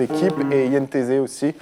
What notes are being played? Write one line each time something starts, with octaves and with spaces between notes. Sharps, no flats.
D#3
C#3